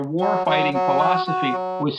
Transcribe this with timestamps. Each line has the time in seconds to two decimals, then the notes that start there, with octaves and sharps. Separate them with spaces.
0.20 F#3
0.47 F#3
0.74 F#3
1.00 F#4
1.27 F#4
1.53 F#3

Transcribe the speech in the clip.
war fighting philosophy, was